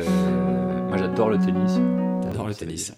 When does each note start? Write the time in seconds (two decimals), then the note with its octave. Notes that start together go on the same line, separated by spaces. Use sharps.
0.06 F#3
0.27 B2
0.48 B2
0.70 B2
0.91 C#4
1.12 C#4
1.33 F#3
1.55 F#3
1.75 B3
1.98 D#4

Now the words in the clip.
euh, Moi, j'adore le tennis. T'adores le tennis.